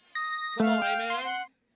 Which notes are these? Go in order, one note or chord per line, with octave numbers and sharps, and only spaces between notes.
D#6 A#6
A3 F5
G5
C6
F#5